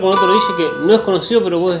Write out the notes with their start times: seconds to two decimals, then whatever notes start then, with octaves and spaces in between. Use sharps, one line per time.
0.12 B4 D6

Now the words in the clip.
con otro DJ que no es conocido, pero vos